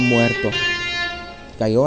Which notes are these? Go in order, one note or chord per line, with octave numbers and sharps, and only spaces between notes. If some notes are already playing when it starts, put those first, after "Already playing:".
Already playing: G4
F4